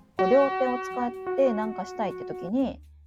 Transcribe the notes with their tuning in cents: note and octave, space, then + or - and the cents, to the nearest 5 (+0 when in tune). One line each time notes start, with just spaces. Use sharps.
F#4 +30
F#4 -15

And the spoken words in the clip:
こう両手を使ってなんかしたいって時に、